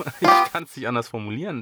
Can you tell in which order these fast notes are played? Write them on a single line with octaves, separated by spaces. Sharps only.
F4 G4 B3